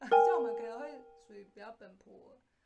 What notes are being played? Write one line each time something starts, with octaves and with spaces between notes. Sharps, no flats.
A#4 G5 G#5